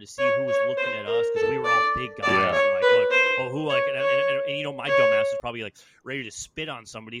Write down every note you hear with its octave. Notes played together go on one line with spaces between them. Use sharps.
C#5
C#5
C5
A#4
A4
D5
D5
C#5
B4
C5
C#5
C#5
C#5